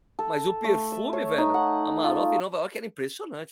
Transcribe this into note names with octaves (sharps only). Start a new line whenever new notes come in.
A4
A3
E5
C#5
D#4
F#5
F4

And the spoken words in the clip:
Mas o perfume, velho, a Marofa em Nova York era impressionante.